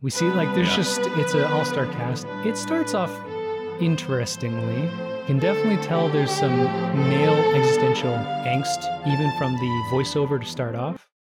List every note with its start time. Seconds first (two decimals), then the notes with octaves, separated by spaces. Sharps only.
0.12 C3 G3 B3 D4 B4
0.65 B4
1.16 D3 F3 B3
2.22 A2 G3 D4 B4
3.27 G2 E3 B3 A4
3.79 C5
4.32 A2 F3 A3 C4 C5
5.37 D3 A3 C4 A4
5.90 G4
6.43 A2 F3 A3 C4
6.96 A4
7.49 D3 G3 B3
8.01 F5
8.54 E2 D3 F3
9.06 A5
9.58 F2 E3 G3 B3 D4 B5
10.63 B2 A3 C4